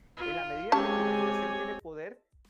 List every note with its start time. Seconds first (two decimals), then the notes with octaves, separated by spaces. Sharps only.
0.17 F4
0.72 G#3 C4 C#4 G4 C#5 G#5 A5